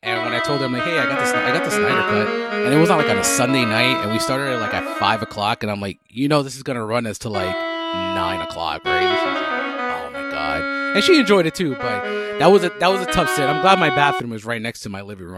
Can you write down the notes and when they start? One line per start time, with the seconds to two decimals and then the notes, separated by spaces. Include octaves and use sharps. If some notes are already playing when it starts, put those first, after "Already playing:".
0.06 F#4
0.15 E4
0.24 D#4
0.34 E4
0.79 D#4
0.97 C#4
1.11 C#4
1.16 B3
1.34 D#4
1.46 B3
1.53 C#4
1.71 G#3
1.90 F#3
2.08 G#3
2.26 A#3
2.50 G#3
2.74 G#3
2.99 A#3
3.23 C#4
3.48 E4
3.62 D#4
3.73 E4
4.09 E4
4.46 D#4
4.64 B3
4.70 C#4
4.87 E4
4.95 D#4
7.34 F#4
7.40 E4
8.86 F#4
9.01 F#4
9.10 E4
9.25 C#4
9.35 D#4
9.51 B3
9.59 C#4
9.78 B3
10.14 C#4
10.32 C#4
11.71 C#4
11.79 B3
12.03 G#3
12.28 G#3
12.52 G#3
12.89 B3
13.08 D#4
13.26 F#4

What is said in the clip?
And when I told her, I'm like, hey, I got the I got the Snyder cut, and it was on like on a Sunday night, and we started at like at five o'clock, and I'm like, you know, this is gonna run us to like nine o'clock, right? She's like. Oh my god! And she enjoyed it too, but that was a that was a tough sit. I'm glad my bathroom was right next to my living room.